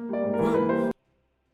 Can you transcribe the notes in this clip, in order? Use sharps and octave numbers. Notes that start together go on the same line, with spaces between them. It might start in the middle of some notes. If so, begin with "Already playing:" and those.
Already playing: A#3
G3 D5
G#2
A#4
E3
A#3 B4
G3 C5